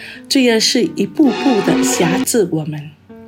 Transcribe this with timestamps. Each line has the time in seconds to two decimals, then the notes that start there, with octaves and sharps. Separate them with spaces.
1.21 B3 F#4 G#4 A5 D#6 F6
1.56 C4 F#4 A#4 B4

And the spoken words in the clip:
罪恶是一步步的辖制我们，